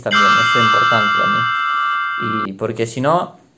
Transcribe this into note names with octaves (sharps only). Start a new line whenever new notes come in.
D6 E6 F6 G6 C7 F#7